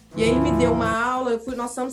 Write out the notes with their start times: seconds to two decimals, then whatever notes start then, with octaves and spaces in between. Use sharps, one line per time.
0.12 G#1 D2 A2 E3 F3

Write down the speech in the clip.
E aí ele me deu uma aula, eu fui, nós,